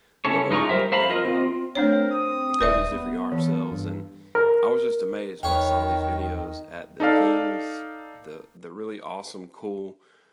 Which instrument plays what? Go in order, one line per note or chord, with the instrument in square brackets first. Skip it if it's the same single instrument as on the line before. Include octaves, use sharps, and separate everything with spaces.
[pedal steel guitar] C#3 C#4 E4 A4 C#5
G#3 D#4 F4 A#5 C#6
G3 A#4 C5 E5
C5 E5 F5 A#5 B5
F4 A#4 D#5
C4 F4
[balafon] A3 D4 C#5 [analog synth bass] C4 [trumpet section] A#4
[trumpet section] D#6
[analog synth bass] D#1 [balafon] B4 D5 E5
[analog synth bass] B3
[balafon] E3 [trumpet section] F4 A4
[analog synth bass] G2
[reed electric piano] A#4
[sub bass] E2 [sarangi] D#3 [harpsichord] B4 C#5 F5 [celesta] G5
[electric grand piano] D#4 A4 D5 F5